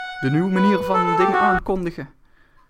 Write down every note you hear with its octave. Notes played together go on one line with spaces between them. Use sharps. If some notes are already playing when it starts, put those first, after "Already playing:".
Already playing: F#5
B4
A4
A4
G4
F#4